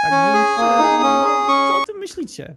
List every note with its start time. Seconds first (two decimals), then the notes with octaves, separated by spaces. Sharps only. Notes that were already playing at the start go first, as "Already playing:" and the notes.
Already playing: G#5
0.11 C#4
0.34 G#4
0.57 A#3 D#6
0.79 D#4 G#4
1.03 C#4
1.25 G#4
1.48 C#4 C#6